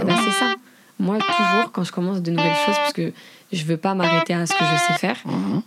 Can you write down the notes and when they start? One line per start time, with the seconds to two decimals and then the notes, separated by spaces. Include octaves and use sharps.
0.10 F4
0.18 G4
1.20 G4
1.29 F4
2.38 D4
4.04 E4
4.50 G4
4.59 F4